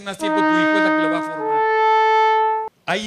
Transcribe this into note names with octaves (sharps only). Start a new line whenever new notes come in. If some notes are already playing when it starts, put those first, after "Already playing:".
D#4
A4